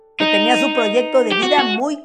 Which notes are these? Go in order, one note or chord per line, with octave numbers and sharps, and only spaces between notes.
D#4
G4
F#4
F#4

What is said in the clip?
que tenía su proyecto de vida muy